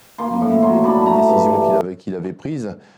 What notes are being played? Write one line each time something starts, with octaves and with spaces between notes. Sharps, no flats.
A#3 C6
A2
F#3 C6
D4 B5
A3 A#5
G2
E3